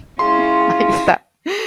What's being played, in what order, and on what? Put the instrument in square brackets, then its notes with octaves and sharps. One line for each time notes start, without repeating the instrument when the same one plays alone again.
[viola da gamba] G#3 C#4 E4 [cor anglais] F4 [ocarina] G#4 [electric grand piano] C6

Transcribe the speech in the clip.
Ahí está.